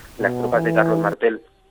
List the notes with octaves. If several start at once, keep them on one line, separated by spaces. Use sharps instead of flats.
B2
E3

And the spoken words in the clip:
las tropas de Carlos Martel,